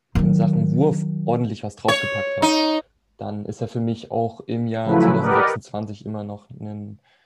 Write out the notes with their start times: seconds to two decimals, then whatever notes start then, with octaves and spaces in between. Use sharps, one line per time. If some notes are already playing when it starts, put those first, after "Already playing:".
0.15 D#3 F#3
1.88 C#5
2.42 D#4
4.84 C#3 F3 F#3 A3 E4 B4
5.21 G4 A#4 B4 D5 D#5 F#5